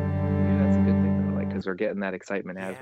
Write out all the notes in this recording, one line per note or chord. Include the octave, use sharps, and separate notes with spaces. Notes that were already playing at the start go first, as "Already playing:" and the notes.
Already playing: F#2 D3 G3